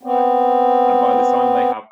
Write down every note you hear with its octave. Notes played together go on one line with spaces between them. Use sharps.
B3 C4